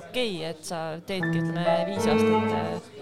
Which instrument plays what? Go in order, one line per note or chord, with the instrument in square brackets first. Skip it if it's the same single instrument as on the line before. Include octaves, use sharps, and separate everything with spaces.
[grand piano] E3 A6
D5 E5 G#5
[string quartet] G#2 A3 [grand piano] A#4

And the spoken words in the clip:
okei okay,, et sa teedki, ütleme, viis aastat äh,